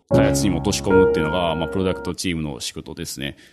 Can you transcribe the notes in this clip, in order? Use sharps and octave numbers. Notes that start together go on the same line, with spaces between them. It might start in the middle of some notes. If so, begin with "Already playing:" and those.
C#2 C#3 G#3 C#4 C#5
A#4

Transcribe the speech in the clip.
開発にも落とし込むっていうのが、まあ、プロダクトチームの仕事ですね。